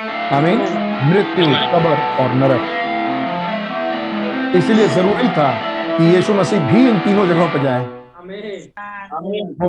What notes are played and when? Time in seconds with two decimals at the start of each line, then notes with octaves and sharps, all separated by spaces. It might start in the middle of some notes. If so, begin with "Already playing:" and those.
Already playing: A3
0.08 D4 F5
0.29 E3
0.49 E3
0.72 G#3
0.93 D4 G#5
1.06 G#5
1.15 E3
1.21 F5
1.36 B2 A4
1.57 B3
1.77 D4 A4
2.00 B2
2.20 A2
2.41 E3
2.58 E5
2.62 B3 F5
2.84 A2
3.05 C3
3.26 F3
3.41 D5
3.48 G#3 E5
3.69 B3
3.90 A2 D5
4.11 G#3
4.23 B4
4.33 C4 C5
4.54 A2
4.71 C5
4.75 A2 D5
4.87 E5
4.97 F3 F5
5.08 G#5
5.18 B3 F5
5.33 F5
5.39 D4
5.47 E5
5.60 A2 D5
5.75 E5
5.83 E3
5.90 E5
6.04 G#3
6.25 B3
6.46 A2
6.68 E3
6.85 C5
6.88 B3 D5
7.11 D4
7.31 B2 E5
7.41 D5